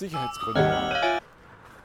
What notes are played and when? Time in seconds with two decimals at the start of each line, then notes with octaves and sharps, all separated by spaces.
0.14 G#5 D6 E6
0.39 D#6
0.56 G#1 D#2 G3 D#5 F#5 F6 F#6 G#6
0.70 F6 F#7
0.91 C#5 F5 F#6 G6 D#7 F#7
1.02 F4 C#5 E5 G#5 G#6 A6 D7